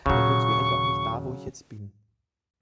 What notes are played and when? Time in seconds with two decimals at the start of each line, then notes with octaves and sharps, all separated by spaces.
0.06 D#2 A#2 C#3 F#3 C#6